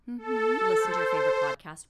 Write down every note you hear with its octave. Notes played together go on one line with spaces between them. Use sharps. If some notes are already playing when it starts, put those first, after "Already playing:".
A4
C5